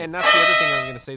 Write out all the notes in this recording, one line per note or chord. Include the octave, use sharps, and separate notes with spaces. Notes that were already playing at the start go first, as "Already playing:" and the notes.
D#5 E5